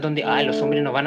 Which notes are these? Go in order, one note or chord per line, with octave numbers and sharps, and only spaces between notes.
D3 A3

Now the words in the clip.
donde ah, los hombres no van